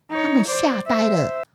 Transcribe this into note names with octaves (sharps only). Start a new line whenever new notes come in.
D#4 C#5
C5 D5
C5 E5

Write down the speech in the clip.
他们吓呆了，